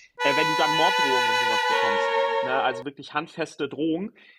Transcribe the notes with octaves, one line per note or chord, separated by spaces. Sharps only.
B4 A5
A#4 C#5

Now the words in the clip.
äh, wenn du dann Morddrohungen und sowas bekommst. Ne, also wirklich handfeste Drohungen,